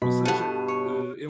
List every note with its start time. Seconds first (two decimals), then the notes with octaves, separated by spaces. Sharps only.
0.02 B2 F#3 B5
0.25 G2 B2 A4 F#5 D#7
0.68 C#5